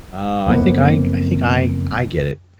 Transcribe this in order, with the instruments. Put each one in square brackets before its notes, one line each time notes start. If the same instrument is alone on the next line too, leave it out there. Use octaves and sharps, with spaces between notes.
[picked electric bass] F#1 F2 A#3 B3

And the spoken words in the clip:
Uh, I think I, I think I, I get it.